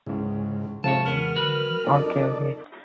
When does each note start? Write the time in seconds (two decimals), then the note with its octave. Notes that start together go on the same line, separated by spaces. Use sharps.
0.06 C#2 G#2 C#3 E4
0.84 G#2 F3 A4 C#5 F5 A5
1.05 E2 B3 A#4 F6
1.36 F#3 B4
1.86 F2 F3 D#4 A4 D5